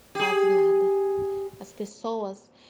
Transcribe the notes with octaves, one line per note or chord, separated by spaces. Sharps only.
G4 G#4